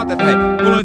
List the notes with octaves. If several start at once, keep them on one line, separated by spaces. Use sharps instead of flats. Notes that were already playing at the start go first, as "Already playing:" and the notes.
Already playing: F2
G3 G4
G3